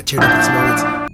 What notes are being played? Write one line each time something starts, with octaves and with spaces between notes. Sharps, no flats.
A#1 A2 D4 G6